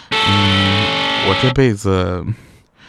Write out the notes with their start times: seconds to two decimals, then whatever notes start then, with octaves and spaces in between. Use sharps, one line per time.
0.12 C#4 A4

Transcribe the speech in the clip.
：“嗯，我这辈子，